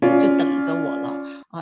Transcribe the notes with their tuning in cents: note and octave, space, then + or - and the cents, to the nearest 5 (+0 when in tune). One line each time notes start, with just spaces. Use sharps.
C#4 +15 F4 +0 D5 +0